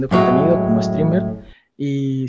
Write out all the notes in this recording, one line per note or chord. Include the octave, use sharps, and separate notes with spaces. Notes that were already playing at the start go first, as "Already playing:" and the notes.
F#2 A2 F#3 G#3